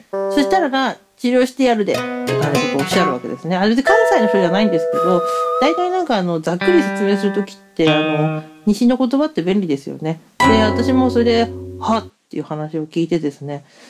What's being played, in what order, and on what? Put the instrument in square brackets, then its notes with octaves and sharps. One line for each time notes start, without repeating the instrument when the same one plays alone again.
[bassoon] G3
[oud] B3 D#5
C3 D#4 G#4
D#3 E3
B3 C4
F#3
F#3 G3 C#5
[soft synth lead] B4 [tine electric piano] E5 A6 [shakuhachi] A#5
[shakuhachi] D#6
[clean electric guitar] G3
D#3
[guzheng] F#2 C4 E4 [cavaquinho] B5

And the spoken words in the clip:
そしたらな、治療してやるでっていう感じのことをおっしゃるわけですね。あれで関西の人じゃないんですけど、大体なんかあの、ざっくり説明するときって、あの、西の言葉って便利ですよね。で、私もそれで、はっっていう話を聞いてですね。